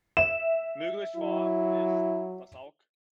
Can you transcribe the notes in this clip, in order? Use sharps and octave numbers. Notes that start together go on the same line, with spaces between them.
E5 E7
F#3 E4